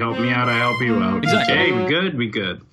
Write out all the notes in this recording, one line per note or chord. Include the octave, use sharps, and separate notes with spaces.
C4
C6
A#3
F5
F#3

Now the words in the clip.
help me out, I help you out. Exactly. Okay, we good, we good.